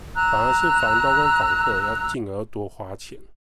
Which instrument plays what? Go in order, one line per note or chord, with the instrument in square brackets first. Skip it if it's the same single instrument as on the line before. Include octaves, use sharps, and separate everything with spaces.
[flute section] A#5 E6 F#6